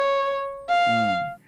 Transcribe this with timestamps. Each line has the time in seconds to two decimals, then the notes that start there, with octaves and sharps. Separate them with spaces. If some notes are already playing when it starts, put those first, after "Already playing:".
Already playing: C#5
0.69 F5